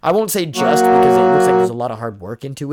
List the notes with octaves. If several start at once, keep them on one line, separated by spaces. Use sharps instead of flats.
F#3 A#3 F#4